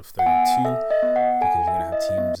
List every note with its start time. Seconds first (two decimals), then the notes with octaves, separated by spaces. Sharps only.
0.19 F#5
0.26 B3 G#5
0.65 A4 E5
0.91 D#5
1.03 B3
1.16 F#5
1.41 A4 G#5
1.67 E5
1.79 E4
1.92 D#5
2.09 D#5
2.18 B3 E5